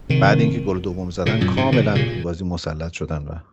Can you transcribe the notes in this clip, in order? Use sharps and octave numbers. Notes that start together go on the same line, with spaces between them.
C3 D#3
A#2 C#3
F#2 A#2
G#2 C3
C3 D#3
A#2 C#3